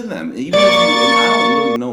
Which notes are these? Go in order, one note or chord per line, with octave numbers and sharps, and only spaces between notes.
A#3 D5 C#6 A6